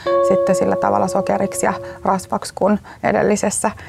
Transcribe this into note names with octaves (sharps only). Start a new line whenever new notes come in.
F4 C#5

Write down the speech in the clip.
sitten sillä tavalla sokeriksi ja rasvaksi kuin edellisessä